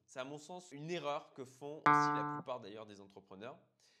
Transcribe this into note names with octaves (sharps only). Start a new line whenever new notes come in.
D3